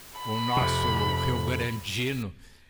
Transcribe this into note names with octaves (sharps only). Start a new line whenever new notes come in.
B5
F2 C3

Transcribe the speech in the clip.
o nosso Rio Grandino,